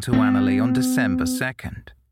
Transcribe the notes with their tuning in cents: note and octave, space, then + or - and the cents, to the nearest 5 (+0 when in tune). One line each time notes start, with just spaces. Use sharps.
C4 -45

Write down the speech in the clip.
to Annalie on December 2nd,